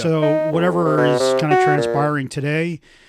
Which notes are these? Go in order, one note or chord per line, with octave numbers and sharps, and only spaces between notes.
D#4
F2
C3
B2
C3
F#4
A#2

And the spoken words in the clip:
So whatever is kind of transpiring today